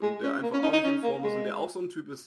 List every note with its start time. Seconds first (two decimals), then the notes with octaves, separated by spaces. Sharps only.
0.03 G#3
0.23 C#4
0.43 A#3
0.53 C#4
0.63 D#4
0.73 D#4
0.84 C#4
1.04 A#3
1.24 G#3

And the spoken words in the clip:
Und der einfach auch nicht in Form ist und der auch so ein Typ ist,